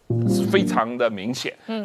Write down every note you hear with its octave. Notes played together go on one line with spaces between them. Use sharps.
A#2
G3 C4 F4
A2
F#3 A#3 D4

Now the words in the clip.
是非常的明显，嗯。